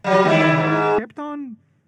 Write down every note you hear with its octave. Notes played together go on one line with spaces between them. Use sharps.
F#3 G3
D#3 E4
G#2